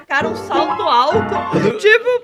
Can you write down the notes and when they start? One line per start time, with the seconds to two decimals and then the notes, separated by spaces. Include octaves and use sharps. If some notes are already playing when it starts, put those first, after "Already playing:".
0.21 A#1 G2 A#3 A4
0.53 D#4 F4 F#4 C#5 F5 G#5
0.68 G#5 B5 C6 E6
1.10 B1 F#2 G#3 F5 F#6
1.35 D5 F5 A5 C6 C#6
1.52 A2 D3 F#3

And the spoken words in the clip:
cara, um salto alto. tipo,